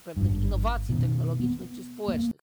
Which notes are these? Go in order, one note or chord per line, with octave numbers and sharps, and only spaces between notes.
G#1 G2
B2 D#3
B3
A#3